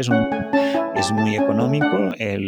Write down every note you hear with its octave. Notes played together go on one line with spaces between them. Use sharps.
C#4 F#5
A3 G#5
C#4 A5
E4 G#5
G4 A5
A3 A5
C#4 G#5
A3
D4 F#5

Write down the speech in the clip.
Es, es muy económico